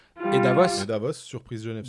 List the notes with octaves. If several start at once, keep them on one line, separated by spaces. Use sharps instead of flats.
G3 F4